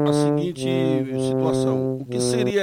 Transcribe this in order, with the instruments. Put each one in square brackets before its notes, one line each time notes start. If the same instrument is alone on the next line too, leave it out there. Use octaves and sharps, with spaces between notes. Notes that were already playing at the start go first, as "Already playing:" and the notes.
Already playing: [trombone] D3
C3
C3
B2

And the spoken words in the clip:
a seguinte situação: o que seria